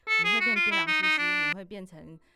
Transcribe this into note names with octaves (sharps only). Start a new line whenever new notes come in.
A4
G#4
F#4
F4
E4
D#4
D#4
D4